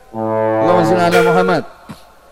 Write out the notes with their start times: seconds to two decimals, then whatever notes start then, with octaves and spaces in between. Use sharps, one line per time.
0.15 A2
1.12 A#4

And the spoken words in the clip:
Allahumma sholli ala Muhammad.